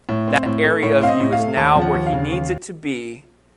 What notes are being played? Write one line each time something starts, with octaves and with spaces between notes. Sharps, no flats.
A2
C4
A2
A3
A2 C#5
C4 F5
D#5
A2
F5
A3
D#2 A5
F3
F#5
D#2
F5
C#3
D#2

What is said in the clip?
That area of you is now where he needs it to be.